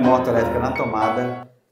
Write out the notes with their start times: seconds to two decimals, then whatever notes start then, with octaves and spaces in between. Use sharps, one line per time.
0.03 B3 C4 D#4 F#4 B4 C5
0.16 F2
0.36 E1 A#5
0.76 C#7
1.01 C#5 E5 F#5 C#6